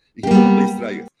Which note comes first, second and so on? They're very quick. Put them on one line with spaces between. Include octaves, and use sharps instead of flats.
G4 A#3 G3 B3